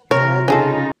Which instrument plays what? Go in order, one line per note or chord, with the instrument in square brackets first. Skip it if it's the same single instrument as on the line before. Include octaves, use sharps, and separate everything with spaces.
[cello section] C3 [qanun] A#4 [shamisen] C#5
[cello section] C#3 D#4 F4 [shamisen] C#4 G#4 A4